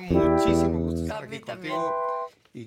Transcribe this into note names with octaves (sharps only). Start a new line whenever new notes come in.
F2 E4 G4 D5 G5
E2
E2
B4 E5 G5 C6